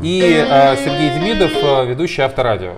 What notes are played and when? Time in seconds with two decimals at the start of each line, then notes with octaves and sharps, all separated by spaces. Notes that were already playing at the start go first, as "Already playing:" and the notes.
0.21 A#3 C5
0.44 C4
0.66 C#4
0.88 F4
1.21 D#4
1.54 F4 G#4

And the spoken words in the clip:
и э, Сергей Демидов, э, ведущий Авторадио.